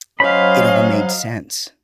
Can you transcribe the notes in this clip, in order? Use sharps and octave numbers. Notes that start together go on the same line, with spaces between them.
F#3 C#4 C5 D#5 F5 B5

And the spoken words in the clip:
it all made sense.